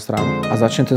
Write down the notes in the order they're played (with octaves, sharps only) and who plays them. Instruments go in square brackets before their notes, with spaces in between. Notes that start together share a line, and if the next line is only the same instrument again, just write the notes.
[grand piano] F2 D3 F3 G#3 [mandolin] C5
[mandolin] D#5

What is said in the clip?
strán. A začne ten